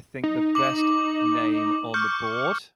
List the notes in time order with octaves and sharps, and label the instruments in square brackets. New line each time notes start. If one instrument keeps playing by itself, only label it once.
[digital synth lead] D#4
[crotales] D6 F#7
[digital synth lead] C#6 [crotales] F6 G6